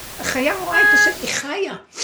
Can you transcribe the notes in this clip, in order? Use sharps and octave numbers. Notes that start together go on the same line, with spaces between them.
G#4